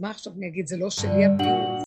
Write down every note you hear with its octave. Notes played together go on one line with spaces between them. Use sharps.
G2 D3
A#2 D4 F#4 F#5 F#7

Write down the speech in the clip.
מה עכשיו אני אגיד, זה לא שלי הביוב,